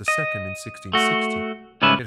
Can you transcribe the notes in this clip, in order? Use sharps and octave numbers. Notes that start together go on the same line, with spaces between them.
D#5
A3 F#4
C#2 G#2 G3 C#4 B4 E5